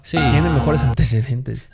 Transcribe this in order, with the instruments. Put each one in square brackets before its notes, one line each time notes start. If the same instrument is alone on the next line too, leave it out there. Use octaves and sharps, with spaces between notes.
[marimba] D2 [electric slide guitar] A#2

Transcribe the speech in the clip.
Sí. Tiene mejores antecedentes.